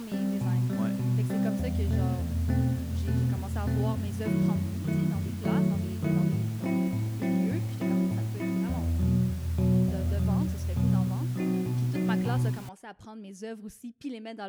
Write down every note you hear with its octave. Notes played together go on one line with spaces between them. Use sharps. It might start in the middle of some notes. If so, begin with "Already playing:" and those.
G3 C4
B2
G3 C4
B2
G3 C4
E2
B2 A3 C4
E2
B2 A3 C4
E2
B2 A3 C4
E2
B2 A3 C4
F#2
D#3 F#3 A3 E4
F#2
D#3 F#3 A3 E4
F#2
D#3 F#3 A3 E4
F#2
D#3 F#3 A3 E4
A2
F#3 C4 E4
A2
F#3 C4 E4
A2
F#3 C4 E4
A2
F#3 C4 E4
E2
B2 F#3
E2
B2 F#3
E2
B2 F#3
E2
B2 F#3
B2
F#3 C4 D#4 F#4
B2
F#3 C4 D#4 F#4
B2